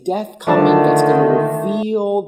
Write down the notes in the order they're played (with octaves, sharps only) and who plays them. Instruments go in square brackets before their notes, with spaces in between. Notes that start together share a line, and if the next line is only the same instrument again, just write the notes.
[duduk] D3 [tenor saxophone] D#3 [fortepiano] F3 D4 A5 [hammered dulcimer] A3